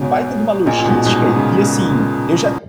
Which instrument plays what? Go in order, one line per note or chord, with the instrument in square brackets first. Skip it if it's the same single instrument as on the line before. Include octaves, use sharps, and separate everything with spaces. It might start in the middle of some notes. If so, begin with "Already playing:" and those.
Already playing: [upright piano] G#2 B2 [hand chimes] B3 F#4 C#5 G#5
[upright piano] A#2 [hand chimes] C#4 G#4 D#5 G#5
[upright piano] A#2
G#2 B2
G#2 B2
G#2
C#3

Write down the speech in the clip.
baita de uma logística e assim, eu já